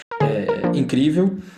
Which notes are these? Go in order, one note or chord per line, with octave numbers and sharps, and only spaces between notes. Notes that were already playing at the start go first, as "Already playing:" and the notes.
A#4
D3 G#4
A#4
F3 A#3 D4